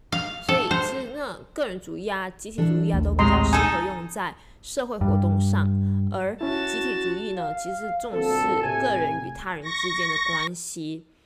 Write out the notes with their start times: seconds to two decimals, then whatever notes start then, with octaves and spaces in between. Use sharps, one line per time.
0.12 F5
0.48 A4
0.71 C5
2.58 E3 D4 A4
2.94 A#1 D#2 A3
3.19 A2 C3 G#3 D#5 A#5 C6
3.53 D#4 A4 G#5
5.01 G2
6.41 C#4 E4 F#4 A5
7.37 F5
8.13 G1 A#2 C4 F#4 A4
8.63 A2 C3 G#5
9.61 C#6 A#6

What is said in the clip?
所以其实那个人主义啊、集体主义啊都比较适合用在社会活动上，而集体主义呢，其实是重视个人与他人之间的关系，